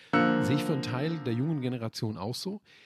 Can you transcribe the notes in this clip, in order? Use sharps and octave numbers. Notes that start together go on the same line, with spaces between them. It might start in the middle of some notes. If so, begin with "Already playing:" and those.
D3 F3 A#3 E6 F#6 C#7